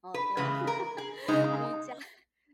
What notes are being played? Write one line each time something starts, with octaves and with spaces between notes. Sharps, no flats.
B4
C#3 E3 G#3 B4
A#4
G#4
C#3 F3 G#3 D#4